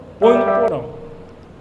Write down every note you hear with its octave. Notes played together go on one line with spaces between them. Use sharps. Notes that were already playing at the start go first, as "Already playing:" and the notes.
G3 E5
D5
E5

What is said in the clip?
põe no porão.